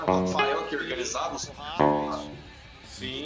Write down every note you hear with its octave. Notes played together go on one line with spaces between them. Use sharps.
F#2
G#4
D2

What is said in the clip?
O Rafael que organizava os. O Rafa, é isso. Sim.